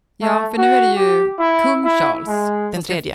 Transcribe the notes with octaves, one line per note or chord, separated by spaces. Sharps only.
A3
F#4
G4
E4
E4
G#3